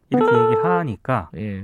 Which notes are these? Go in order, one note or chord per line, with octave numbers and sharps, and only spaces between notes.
B3
A4
A#4
A4